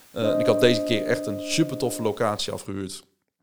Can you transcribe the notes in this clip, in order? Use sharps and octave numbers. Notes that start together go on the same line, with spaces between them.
D4 C5 D#5